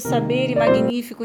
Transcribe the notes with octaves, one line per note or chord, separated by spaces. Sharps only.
C3 D#3 A#3 A#4
D5
A#2 G3 C4 C5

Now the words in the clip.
saber e magnífico